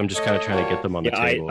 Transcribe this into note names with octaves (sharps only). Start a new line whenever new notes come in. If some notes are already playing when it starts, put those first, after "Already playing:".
A3 A4 C#5 D#5
A#2 G3 A#3 F#4 C#5 A5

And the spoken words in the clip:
I'm just kind of trying to get them on the Yeah, I, table.